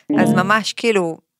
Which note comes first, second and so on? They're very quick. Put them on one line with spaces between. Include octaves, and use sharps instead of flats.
D3 G#3 A2 A#3